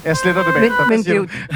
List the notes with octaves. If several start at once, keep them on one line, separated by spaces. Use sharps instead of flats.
C5
C5
B4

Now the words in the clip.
Jeg sletter det bagefter. Men, men det jo,